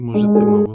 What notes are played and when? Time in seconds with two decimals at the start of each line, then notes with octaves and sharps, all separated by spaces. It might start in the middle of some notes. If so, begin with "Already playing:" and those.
0.14 G#3
0.35 G#4